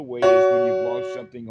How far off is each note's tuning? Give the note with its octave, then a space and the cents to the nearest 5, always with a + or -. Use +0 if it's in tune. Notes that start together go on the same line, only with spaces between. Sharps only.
F#4 +15 C#5 +35